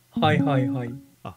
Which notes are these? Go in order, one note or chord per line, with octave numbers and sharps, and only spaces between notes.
A#3
A2
F3
C#4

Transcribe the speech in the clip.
はいはいはい。あ